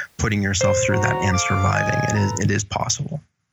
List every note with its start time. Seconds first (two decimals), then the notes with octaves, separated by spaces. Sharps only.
0.61 C5
0.91 F#4 A#5
1.32 A4 F5 D6
1.73 D#5 G#5
2.16 A4 B4 A#5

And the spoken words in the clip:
putting yourself through that and surviving. It is, it is possible.